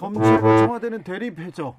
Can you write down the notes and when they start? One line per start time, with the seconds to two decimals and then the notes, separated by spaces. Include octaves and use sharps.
0.17 A2
0.40 A2